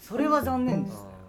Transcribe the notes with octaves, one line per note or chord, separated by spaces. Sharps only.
A3 C#4
F2
E3 G3